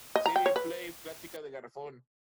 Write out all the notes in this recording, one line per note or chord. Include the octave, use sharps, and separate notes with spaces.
D#5
A#5
G5
C#5
B4